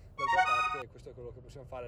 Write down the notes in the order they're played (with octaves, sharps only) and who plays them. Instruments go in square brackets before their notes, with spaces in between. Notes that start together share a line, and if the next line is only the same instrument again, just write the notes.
[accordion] C#6
A#5
F#5
D#6